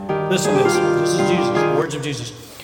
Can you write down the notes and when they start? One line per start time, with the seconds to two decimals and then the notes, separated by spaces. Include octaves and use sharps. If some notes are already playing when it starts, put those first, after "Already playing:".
Already playing: G2
0.09 D#3 G4
0.44 G2 G#4
0.55 G4
0.65 F4
0.75 G4
0.82 D#3
1.18 G2 F4
1.37 G4
1.55 D#3 F4 G#4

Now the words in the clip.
Listen to this. This is Jesus, the words of Jesus.